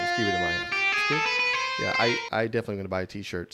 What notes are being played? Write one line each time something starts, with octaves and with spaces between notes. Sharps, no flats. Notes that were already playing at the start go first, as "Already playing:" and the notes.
Already playing: F4
G4
G#4
A4
B4
B4
C5
C5
B4
A#4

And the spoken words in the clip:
Just keep it in my house. It's good. Yeah, I, I definitely going to buy a T-shirt.